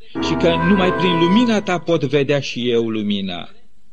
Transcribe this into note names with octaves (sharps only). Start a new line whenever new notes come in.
E2 C3 E3 A#4
B4
C5
B4
C3 E3 A3 C4 C5
B4